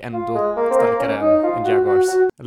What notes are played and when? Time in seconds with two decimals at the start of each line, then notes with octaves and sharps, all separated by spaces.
0.13 F4
0.34 G#3
0.57 A#3
0.71 C4
0.79 A#3
0.99 C#4
1.21 D#4
1.43 F4
1.65 F#4
1.86 F#4
2.08 F#4